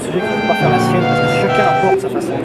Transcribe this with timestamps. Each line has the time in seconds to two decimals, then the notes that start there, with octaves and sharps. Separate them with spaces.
0.20 G#3 A3 G5
0.61 A#2 D3 F3 F#4
1.00 B2 F5
1.48 E5 G5